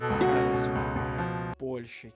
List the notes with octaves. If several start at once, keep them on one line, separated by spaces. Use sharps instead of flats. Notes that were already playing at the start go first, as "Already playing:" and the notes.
Already playing: B2 A4
C#2
F#4
C#4
B2
C#2
B2
F3